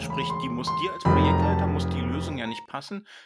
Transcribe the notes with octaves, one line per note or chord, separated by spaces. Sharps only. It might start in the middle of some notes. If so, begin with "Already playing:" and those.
Already playing: E1 D2 C#3
B5
C6
C6
F1 F2 C3 D#3 F#3 B5
A#5
A5
A#5